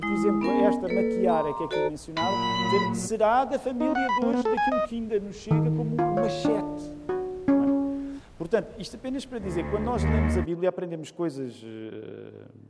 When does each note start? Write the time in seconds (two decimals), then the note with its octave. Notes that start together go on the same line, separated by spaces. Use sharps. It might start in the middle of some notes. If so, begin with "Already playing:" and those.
0.02 G#3 E4 D#6
0.41 B3 C#4 A#4 G#5
0.87 A#3 A4 B4
1.29 A#5 C6 D6
1.71 F#4 A4 C5 D5 A5 A#5
2.17 A#2 F#3 B5
3.80 D#4
3.95 F#5
4.09 B5
4.22 A#3
4.33 B3
4.45 A4
4.57 G#5
4.72 D#5
5.51 D#3
5.99 F4
6.17 C#5
6.45 D4
7.09 F#4
7.48 C#4
7.67 C#4
9.41 D2
9.95 D#2